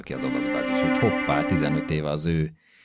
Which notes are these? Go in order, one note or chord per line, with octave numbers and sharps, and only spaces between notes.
C4 D4